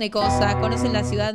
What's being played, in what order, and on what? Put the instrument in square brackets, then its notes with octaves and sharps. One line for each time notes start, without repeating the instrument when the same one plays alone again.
[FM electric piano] F2 D#5 [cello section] B2 [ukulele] G4 B4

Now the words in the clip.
de cosas, conocen la ciudad